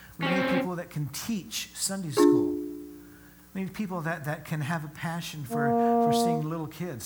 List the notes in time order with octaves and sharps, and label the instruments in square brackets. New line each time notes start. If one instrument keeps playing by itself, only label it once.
[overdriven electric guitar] C4 C#4
[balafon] D4 F4 G#4
[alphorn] A#3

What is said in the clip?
We need people that can teach Sunday school. We need people that, that can have a passion for, for seeing little kids.